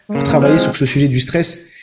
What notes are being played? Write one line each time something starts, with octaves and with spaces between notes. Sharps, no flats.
G#3
C#3 A#3
A#3
F3 G#3 C4
C4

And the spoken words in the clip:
pour travailler sur ce sujet du stress?